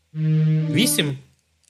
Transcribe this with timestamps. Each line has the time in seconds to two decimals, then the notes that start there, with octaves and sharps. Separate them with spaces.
0.12 D#3
0.57 D4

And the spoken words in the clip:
8.